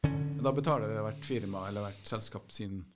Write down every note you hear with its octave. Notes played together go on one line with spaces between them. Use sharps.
D3 C#4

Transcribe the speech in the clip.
Men da betaler det hvert firma eller hvert selskap sin